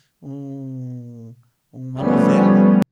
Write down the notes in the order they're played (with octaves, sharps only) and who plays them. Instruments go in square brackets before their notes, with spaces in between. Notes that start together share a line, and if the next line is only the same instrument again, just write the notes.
[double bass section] F3 G3 A3 B3 C#4